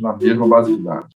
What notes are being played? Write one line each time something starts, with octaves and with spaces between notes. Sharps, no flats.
F#4
F4
E4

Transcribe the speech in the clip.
na mesma base de dados.